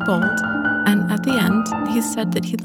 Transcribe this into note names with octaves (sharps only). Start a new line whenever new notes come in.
F6
F#6
F6
F#6
F6
D#6
A5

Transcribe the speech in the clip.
bowled, and at the end, he said that he'd